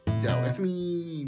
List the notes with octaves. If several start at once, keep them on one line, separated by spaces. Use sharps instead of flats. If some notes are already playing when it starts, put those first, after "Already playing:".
A2
B2